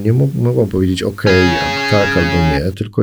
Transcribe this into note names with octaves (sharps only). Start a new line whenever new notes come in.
C#4 G#4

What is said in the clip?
nie mogą powiedzieć ok, albo tak, albo nie, tylko